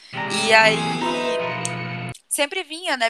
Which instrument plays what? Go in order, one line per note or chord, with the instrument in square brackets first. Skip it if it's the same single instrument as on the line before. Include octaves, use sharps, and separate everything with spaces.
[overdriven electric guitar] C3 G#3 [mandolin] G4 D5 A#5
[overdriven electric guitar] E3 F#3 [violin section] A3 G4 C7 [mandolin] C4 D#4 G#4
[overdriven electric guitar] D#4 [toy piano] F4 A#5 [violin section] B4 [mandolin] C5 E5
[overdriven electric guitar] B1 F3 [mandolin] A#4 B4 [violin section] C#7